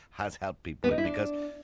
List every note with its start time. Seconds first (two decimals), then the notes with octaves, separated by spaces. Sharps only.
0.84 B3
0.91 D#4
0.98 E4
1.05 D4